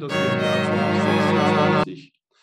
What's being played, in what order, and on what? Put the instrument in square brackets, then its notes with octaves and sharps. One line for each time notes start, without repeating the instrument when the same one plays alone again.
[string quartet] G#2 D#3 F#3 C#5
D#5
F5
G#5
F#5